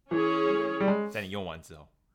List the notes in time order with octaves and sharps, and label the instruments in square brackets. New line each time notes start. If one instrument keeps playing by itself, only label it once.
[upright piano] E3 [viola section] C#4 G#4 C#5
[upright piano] G3
G#3